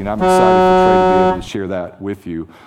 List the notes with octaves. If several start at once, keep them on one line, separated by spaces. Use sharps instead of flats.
F#3